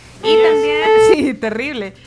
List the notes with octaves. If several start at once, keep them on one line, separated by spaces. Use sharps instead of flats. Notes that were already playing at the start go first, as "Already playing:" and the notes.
A4
A4